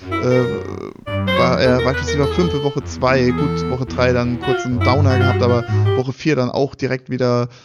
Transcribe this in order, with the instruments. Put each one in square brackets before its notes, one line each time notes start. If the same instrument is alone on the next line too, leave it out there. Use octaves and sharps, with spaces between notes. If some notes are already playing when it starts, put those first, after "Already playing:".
Already playing: [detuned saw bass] F#2
[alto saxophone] E4
A#4
[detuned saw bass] G2 [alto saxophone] D5
[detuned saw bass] F#2 [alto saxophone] C5
[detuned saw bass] F2 [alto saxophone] C#5
[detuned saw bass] E2 [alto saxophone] A4
[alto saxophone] A#4
B4
A#4
A4
G#4
A4
[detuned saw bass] F2
E2
E2
[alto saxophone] G#4
A4
[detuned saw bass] E2
F2
E2
[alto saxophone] F#4
F4
[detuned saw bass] F#2
[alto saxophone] E4
[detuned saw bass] G2
[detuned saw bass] G2 [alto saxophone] F#4
[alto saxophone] F4
F#4
F4
F4
[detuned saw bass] G#2 [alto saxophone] F#4
[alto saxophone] G4